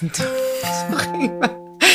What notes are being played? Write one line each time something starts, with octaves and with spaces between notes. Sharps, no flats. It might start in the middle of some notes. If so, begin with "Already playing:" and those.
C4
F3